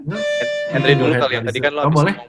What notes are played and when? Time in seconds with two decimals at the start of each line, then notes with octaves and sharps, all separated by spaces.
0.13 D5
0.67 E3 F4